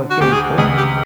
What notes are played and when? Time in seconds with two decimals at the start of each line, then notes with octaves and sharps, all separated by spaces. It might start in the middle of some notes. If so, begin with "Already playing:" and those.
Already playing: D3
0.10 F#4
0.20 D2 G4
0.33 G#4
0.58 C#2 G#4
0.77 G4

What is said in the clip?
a Keiko